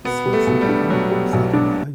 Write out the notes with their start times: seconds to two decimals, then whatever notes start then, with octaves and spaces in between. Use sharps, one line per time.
0.05 B2 B3
0.26 G3
0.33 A3
0.47 B1
0.61 G3
0.69 D4
0.90 B2 F#3
1.11 G3
1.33 B1
1.53 D4